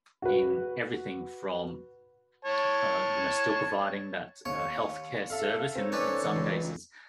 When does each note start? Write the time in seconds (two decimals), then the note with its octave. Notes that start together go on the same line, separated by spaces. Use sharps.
0.22 F#4 B4
2.45 C#5 A5
4.45 D#2 C#5
5.30 A4 E5 F5
5.75 C4 D#4 A4 C#5
5.92 C#4 D4 B4
6.24 E3
6.36 C#2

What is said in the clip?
in everything from uh, you know, still providing that uh, healthcare service in in some cases